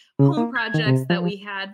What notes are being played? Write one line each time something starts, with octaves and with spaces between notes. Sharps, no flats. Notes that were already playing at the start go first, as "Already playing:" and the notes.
C#3
A#3
G#6
D#3
C3
F3